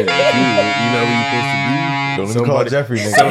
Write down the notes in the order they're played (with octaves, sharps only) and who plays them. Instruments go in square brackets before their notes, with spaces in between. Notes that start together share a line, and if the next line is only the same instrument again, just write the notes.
[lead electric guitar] C#3 F5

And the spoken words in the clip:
Yeah. If you you're not where you're supposed to be. Don't even call it Jeffrey, nigga.